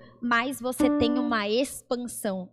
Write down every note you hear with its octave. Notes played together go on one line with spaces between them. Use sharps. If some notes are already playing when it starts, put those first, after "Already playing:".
D4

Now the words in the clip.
mais você tem uma expansão.